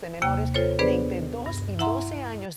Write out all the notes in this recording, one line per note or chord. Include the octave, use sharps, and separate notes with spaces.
D#2 C3 A#3 G5
F4 A4 C5 C#5
B3 D4 G#4 B4 C5 D5
G2
E4 E5 F#5 A#5 C6